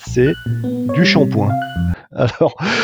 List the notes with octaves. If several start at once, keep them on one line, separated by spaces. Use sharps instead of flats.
A#1
F#6
A#2
B3
C#5
G3
C3
F5
F#6
F2